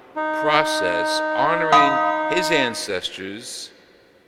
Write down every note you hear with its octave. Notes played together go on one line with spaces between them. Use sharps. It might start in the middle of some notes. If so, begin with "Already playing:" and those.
D#4
F5 B5 D#6